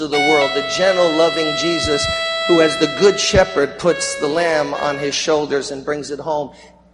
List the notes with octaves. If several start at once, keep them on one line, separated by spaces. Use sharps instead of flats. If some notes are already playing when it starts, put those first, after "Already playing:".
F#5
E5
C#5
B4
C#5